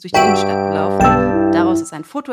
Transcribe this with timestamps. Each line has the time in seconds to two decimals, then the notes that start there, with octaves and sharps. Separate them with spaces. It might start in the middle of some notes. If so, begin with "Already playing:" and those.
0.14 G2 F#4 E5 G5 D7
1.00 B1 B3 G5 A5 E6
1.32 E4